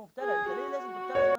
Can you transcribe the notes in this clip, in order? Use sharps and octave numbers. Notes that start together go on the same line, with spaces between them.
G#4
F#4
C#5